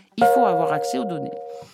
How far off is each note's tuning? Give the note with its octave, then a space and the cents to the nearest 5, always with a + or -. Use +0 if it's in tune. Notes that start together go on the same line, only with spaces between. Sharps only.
A#4 +20 C#5 -25 F5 +35